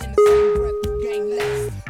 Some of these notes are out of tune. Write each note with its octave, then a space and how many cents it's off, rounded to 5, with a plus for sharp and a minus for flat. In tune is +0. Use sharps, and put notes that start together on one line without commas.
G#4 +5